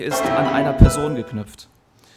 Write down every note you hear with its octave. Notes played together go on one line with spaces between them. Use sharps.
A3 C4 C#4 C5 G5 C#6
B1 F2 C#4 E4 G4
C#3 B3 B5
B4 E6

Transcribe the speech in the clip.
ist an einer Person geknüpft.